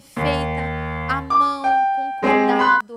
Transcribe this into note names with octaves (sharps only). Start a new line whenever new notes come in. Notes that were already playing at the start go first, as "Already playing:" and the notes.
D#2
D6
G5
G#3 C4 G4 G#4
B5 C6 F#6